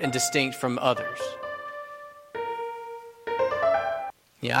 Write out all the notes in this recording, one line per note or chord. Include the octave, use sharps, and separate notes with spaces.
F5
D5
C5
D5
A#4
A#4
C5
D5
E5
G5